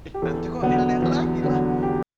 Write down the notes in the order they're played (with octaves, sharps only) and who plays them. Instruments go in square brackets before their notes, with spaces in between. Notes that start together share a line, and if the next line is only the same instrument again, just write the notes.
[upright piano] G4
E2 A4
D3 F#3 B3
E2
D3 F#3 B3
G4